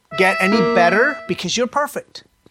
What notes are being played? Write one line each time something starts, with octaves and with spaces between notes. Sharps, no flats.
E5
A#3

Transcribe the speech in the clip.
get any better because you're perfect.